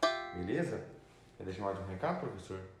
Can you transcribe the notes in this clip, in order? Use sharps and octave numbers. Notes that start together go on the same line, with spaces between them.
F4 G4 E5